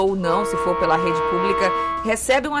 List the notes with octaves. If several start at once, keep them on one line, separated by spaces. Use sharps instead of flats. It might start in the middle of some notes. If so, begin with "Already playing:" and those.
E4 A#4 C#6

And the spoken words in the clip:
ou não, se for pela rede pública, recebe uma